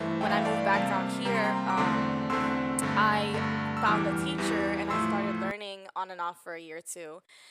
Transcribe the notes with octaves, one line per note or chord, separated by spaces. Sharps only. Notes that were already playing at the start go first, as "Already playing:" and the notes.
Already playing: G2 E3 A3 C5 E5
G2 E3 A3 G5
F5
E5
D5 F5
C3 G3 A#3 F5 A5
C3 G3 A#3 A#5
C6
G5 A#5
D6
E2 D3 A3 C4 A5 C6
E2 D3 A3 C4 C6 E6
G2 D3 A3
G2 D3 A3
E6
E2 E3 G3 D6 F6
E2 E3 G3
A2 F3 A3 C6 E6